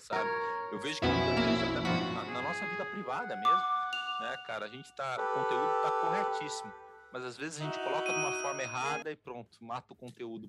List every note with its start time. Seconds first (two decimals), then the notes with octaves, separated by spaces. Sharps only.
0.12 A#4 C#5
1.02 B1 F2 B2 B3 C#4 E4
1.36 A#1 A#3 E7
1.85 G2 F3 F#4 B6
2.28 G#4
3.12 F#5
3.45 D6
3.93 F7
5.17 G4 A4 B4
7.60 D#4 E4 F#4
8.06 D#7
8.83 C#3 A#3 G#4